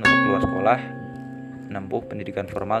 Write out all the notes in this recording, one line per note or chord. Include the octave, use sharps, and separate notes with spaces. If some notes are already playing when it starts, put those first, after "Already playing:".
C3 A#3 C4 C#5 G#6